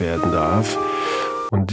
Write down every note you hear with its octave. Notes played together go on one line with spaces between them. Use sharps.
D#4 D#6
F4
G4
G4
G#4 D6
A#4
C5
A#4